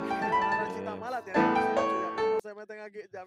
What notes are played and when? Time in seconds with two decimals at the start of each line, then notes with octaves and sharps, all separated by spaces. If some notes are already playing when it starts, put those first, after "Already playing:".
Already playing: A2 G3 C#4
0.10 G5
0.22 A5
0.32 B5
0.41 A5
0.52 A5
1.34 A2 E3 B3 D4 A5
1.55 G5
1.77 C#5
2.18 A4